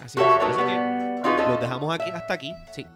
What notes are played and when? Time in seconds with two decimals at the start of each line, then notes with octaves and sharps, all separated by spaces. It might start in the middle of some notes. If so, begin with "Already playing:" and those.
0.17 F#4 G4 A4 A#4 C#5 E5
0.40 A3 D#4 F#4 A#4 B4 C#5
0.58 G3 B3
1.24 C4 D#4 F4 F#4 G#4 B4
1.37 C#4 D#4 F4 A4 D#5
2.00 E5